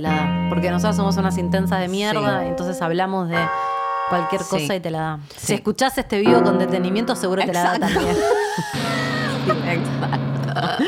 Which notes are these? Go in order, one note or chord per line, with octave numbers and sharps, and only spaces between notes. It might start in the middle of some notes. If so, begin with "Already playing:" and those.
F2 D#4
C4 D#5
G4 A#4 C#5 G6 C7
B2 F3
G#4
C#3 A3 B3 C4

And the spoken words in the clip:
la da. Porque nosotros somos unas intensas de mierda, Sí. y entonces hablamos de cualquier Sí. cosa y te la da. Sí. Si escuchás este vivo con detenimiento, seguro te la da también. Digo. Exacto.